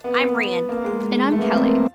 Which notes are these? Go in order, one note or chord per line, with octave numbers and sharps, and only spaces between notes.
B3
B3
A#3
G#3
A3
B3
A#3
C4
A#3